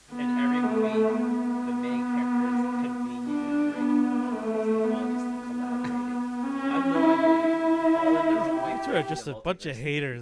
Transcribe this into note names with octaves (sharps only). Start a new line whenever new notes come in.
B3
A3
B3
D4
B3
A3
B3
B3
C#4
E4
E4
G4